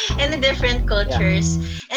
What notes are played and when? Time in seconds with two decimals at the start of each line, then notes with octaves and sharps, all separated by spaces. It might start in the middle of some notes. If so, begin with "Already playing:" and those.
0.10 B1
0.59 F#1
1.15 E2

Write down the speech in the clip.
and the different cultures. Yeah.